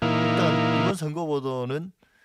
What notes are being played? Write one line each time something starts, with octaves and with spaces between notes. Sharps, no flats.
A#2 E3 A#3 D#4 E4 F5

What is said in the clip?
일단 이번 선거 보도는